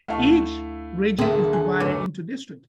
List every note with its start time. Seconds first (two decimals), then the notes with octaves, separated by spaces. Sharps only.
0.08 D2 A3 E4 F5 A5 C#6
1.18 D3 A#3 G#4 E5 G5 C6
1.53 G#5 F#6
1.80 F#1 A3 B4 C#5 D6